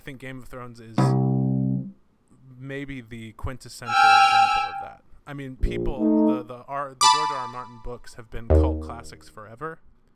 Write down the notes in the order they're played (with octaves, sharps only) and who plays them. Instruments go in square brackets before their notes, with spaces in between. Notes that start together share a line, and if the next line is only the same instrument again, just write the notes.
[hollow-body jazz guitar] C2
[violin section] G5 G#5 E6 F6
[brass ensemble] A#1
A3 D#4
[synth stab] A5 B5 D6
D#2